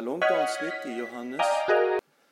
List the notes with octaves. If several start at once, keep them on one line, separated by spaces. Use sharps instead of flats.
C#5 D#5 F#5 F6 G#6 B6
B6
D5 D#5 F5 G5 G#5 A#5
F#4 G#4 A#4 D#5 F5